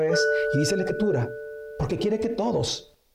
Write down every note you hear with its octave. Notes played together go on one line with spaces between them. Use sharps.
A4 D5 F#6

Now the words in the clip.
vez y dice la Escritura, porque quiere que todos